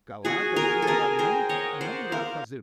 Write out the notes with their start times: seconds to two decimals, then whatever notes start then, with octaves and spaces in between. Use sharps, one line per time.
0.25 F#4 G#4 G#5
0.56 G#4 A#4
0.82 A4
0.87 G#4 A#4
1.18 A#4 C5 G5
1.49 C#5 D#5
1.65 F#5
1.81 C5 D5
2.12 A#4 C5 F5